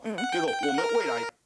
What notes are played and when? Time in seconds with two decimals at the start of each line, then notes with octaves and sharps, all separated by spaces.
0.18 F#5
0.32 G5
0.48 G5
0.63 F#5
0.78 A#4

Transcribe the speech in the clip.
嗯，第二个，我们未来